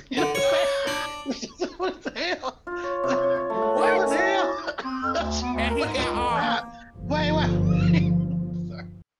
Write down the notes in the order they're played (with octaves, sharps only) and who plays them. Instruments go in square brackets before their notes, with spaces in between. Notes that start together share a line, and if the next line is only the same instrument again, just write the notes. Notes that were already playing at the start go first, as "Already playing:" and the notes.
[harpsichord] D3
C#5
D4
[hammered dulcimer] F4
C#5
C3
C#5
C#5
A3
F#5
D#3
G#5
E4
A5
F#4
[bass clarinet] C4
F2
D2
B3
D2
A#4
G#2
C#2
F2
E3
A#3
[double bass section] G1 F3